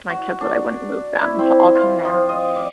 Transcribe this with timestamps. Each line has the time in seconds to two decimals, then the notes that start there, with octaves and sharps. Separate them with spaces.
0.10 F#4
0.41 D4
1.22 E4
1.39 C4
1.60 C6
1.75 F4
2.05 F3
2.29 D#5
2.56 D5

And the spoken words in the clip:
my kids that I wouldn't move them. So I'll come there.